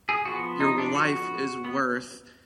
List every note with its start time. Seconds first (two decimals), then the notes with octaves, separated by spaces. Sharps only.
0.09 G#4
0.25 F3 B3 F#4
0.60 D#4
0.78 D4
0.95 F#4
1.65 B3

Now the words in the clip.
your life is worth